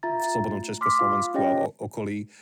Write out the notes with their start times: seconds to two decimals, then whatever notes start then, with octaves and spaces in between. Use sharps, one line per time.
0.03 F4 E5 A#5 A6
0.36 A3
0.81 C6 D6 D#6 F6 B6
0.99 F4 F5
1.34 C#4 G4 C#5 D#5 G5 A#6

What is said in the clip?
v slobodnom Československu a okolí